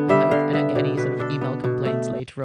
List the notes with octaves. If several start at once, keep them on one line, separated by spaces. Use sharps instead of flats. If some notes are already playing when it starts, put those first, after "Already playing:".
Already playing: D3 B3
G3 E5
D3 F5
B3 E5
B2 D5
B2 B4
D4 A4
B3
B2
A3